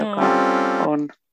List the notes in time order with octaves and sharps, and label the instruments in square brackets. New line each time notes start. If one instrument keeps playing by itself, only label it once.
[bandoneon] G3 C4 C#4 F4 G4 A4